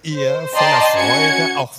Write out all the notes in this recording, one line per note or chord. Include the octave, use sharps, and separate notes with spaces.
C5
D5 D#5 G5 A5 A#5 C6
C#4 F#4 G#6 C#7